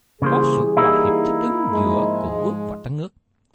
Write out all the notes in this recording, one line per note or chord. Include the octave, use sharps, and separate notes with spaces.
C#3 E3 G3 A#3 G#4 C5
A#3 D#4 E4
G#2 F3 G#3